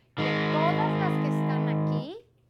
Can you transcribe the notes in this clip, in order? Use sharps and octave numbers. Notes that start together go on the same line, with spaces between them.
D#3 G#3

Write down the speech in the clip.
que todas las que están aquí